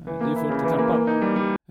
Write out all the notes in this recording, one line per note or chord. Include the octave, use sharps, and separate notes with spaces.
E3
A#3
E4
C#3
E3
A#3
A#3
D#4
G3
G3